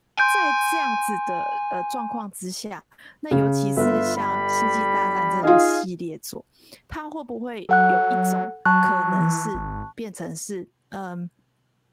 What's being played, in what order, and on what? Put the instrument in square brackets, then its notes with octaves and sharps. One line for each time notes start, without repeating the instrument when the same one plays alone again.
[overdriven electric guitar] G#5 [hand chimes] C6 G6 D7
[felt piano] C#3
[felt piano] G1 [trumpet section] F4 B4 E5
[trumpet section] G3 B5
[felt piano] D#4 F4 [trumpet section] G#4 D#5 F5
[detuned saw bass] F#3 [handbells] A4 F#5 F#6
[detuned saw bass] F#3 [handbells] A5 C#6 F#6
[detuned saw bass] E3
G#1